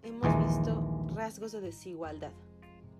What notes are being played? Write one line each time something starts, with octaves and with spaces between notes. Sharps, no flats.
A#1 D#2 E3 G#3